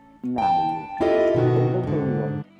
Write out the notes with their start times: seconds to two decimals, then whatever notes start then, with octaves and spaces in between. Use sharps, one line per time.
0.38 G5 A5
1.00 E4 F4 G4 A4 D#5
1.34 B2 D#3 F#4
1.84 G#2 D3